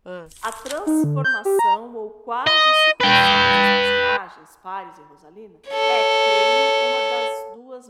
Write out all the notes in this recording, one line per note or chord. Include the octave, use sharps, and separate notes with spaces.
D#4
D3
G6
G4
A#5
D#5
B4 G5
A4 C#5